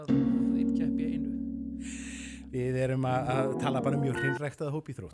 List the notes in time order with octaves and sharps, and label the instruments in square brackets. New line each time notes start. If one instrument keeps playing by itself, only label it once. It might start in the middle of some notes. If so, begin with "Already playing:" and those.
[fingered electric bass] C2 C3 A#3 C#4
[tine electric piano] F#2 D3
A3 C#4 E4 F#4 G#4
E3 A#3 B3 C#4
F#2 G3 A#3 D4
C3 A#4
F4 A5 F#6 A#6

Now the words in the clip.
að, þótt að eitt keppi einu? Við erum að, að tala bara um mjög hrinnræktað hópíþrótt.